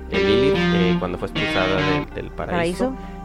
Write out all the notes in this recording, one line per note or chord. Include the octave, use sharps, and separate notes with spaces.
G3
F3
D#3
D3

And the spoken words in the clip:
eh, Lilith, eh, cuando fue expulsada del, del paraíso, Paraíso.